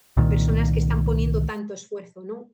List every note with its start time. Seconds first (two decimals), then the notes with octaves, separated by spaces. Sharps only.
0.17 C2 A#2 D#3